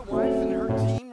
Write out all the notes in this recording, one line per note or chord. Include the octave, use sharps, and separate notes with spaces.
C3 F#3 A3 C#4
A2